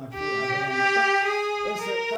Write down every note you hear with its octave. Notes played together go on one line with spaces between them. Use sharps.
G4
G4
G#4
A#4